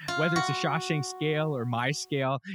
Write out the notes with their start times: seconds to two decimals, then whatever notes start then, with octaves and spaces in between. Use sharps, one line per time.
0.08 F4
0.36 F#4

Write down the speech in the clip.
Whether it's a Shawshank scale or my scale,